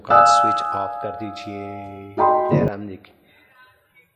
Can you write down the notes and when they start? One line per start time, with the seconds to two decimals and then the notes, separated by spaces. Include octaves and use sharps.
0.10 D5 F5 G#5 D#6 E6 F#6
2.17 F#4 D#5 G5 B5 C6
2.51 F#1 D5